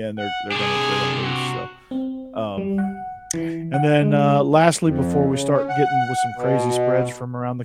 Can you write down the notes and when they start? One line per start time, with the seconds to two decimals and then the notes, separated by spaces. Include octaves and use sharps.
0.18 F#5
0.52 C3 D4 G#4
1.23 F#4
1.91 C4
2.58 G3
2.78 F#5
3.34 E3
3.74 F#5
4.02 G#3
4.85 F2
5.27 C#3
5.52 C#4
5.69 F#5
6.36 B2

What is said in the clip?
end they're they're going to they're going to lose. So, um, and then uh, lastly, before we start getting with some crazy spreads from around the